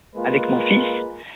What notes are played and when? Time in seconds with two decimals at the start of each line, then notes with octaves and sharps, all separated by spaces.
0.15 G#3 A#3 F4 B4